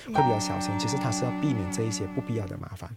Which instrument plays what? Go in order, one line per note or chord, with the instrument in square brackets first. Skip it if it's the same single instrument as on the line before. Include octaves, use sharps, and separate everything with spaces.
[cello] F#3 D4 [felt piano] G5 A#5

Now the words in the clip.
会比较小心。其实他是要避免这一些不必要的麻烦。